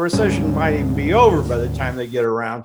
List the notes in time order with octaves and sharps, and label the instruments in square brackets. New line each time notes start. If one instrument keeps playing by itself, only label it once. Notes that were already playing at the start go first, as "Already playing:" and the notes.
[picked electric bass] D2 G#2 G3 C#4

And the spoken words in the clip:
recession might even be over by the time they get around